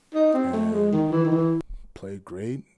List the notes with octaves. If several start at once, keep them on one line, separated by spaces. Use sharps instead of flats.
D#4
C4
A3
G#3
D#3
E3
D#3
E3